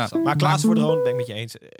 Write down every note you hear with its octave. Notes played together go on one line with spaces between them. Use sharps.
E4
D3
A3
B4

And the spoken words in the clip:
interessant. Maar Klaas voor de Roon, ben ik met je eens.